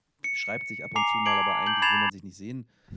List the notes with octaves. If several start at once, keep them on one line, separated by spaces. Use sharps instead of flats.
C#7
G#5 A#5 D6 C7 F7
A5 D6 G#6 C7 D7 F#7
G6 F#7
B5 G#6 A6 C7 E7 F7